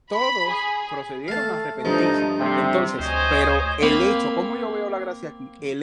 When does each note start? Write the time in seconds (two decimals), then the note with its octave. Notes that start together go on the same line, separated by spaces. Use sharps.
0.12 B5
0.51 G#4
1.28 A3 F5 A5
1.85 G2 F3 A3 D#4
2.40 C3 G3 C6
3.00 D2 C5 C#5 D#5 G#5
3.82 A#3 C4 F5 B5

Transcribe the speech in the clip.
todos procedieron a arrepentirse. Entonces, pero el hecho, ¿cómo yo veo la gracia aquí? El